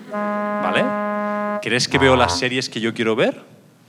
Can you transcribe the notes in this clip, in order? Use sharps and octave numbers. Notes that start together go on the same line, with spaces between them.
G#3
F2